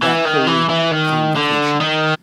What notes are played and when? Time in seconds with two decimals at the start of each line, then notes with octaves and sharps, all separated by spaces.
0.02 E3
0.25 D#3
0.47 E3
0.70 E3
0.91 D#3
1.36 D3
1.81 D#3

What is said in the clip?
that holy convocation.